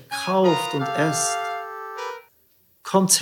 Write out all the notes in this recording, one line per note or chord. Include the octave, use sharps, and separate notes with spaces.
C#4 G#5
F4 A#4 B4 A#5 D#6
G4 A4 F5
A#4 B4